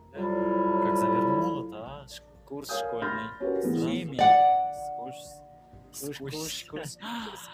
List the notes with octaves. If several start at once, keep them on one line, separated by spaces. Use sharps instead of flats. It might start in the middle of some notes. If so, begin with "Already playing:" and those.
A2 C3 F#3 G3 E4 F4
A#4 C#5 F5 G#5 D#6 G6
B5 C6 F6 G6 A6 A#6
C#4 F#4 G4 A#4 B4
A2 E3 B3 C4 G#4
A2 B3
D5 F#5